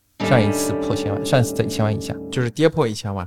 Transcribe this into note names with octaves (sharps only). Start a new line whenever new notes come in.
D#2 A2 G3 A3 C#4 D4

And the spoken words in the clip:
上一次破千万，上一次在一千万以下。就是跌破一千万。